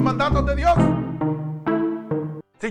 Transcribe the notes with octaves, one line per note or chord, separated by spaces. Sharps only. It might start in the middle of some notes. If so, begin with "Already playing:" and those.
Already playing: C3 E3 A3 D#4
C2
C3 E3 A3 D#4
D#3
A3 E4
D#3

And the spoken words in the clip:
mandatos de Dios. Si